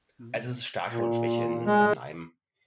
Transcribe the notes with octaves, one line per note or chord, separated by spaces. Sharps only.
A#2
G#3